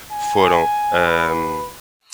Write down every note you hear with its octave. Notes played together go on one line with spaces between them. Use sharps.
G#5
B4